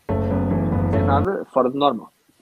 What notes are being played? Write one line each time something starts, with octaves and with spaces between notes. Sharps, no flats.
F#1 A3 C#4
F#2 B3
E3 A3
F#1 B3
F#1 A3 C#4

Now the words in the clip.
Não acontecer nada fora de normal.